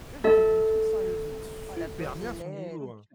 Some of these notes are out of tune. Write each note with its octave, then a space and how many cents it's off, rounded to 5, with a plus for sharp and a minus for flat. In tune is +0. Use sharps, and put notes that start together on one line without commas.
A4 +0 E5 -30